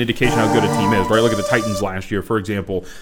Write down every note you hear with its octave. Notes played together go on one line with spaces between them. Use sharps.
D3 A#3 D4 G5
B5
D5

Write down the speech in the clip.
indication how good a team is, right? Look at the Titans last year, for example.